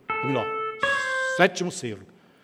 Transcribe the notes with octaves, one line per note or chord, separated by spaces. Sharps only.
A4
C#5
C5